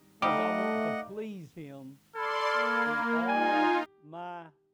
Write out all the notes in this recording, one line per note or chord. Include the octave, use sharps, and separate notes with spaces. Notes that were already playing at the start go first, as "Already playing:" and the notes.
G3 A3 D#4 D#5 F5 F#5 D6
A4 D5 B5 C6 F6 G#6
A#3
D#4 F4 G#5